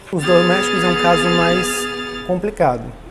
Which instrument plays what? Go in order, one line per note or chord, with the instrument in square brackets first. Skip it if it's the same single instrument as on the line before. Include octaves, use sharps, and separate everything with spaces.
[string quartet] B3 G#4 F6 A6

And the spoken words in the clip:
Os domésticos é um caso mais complicado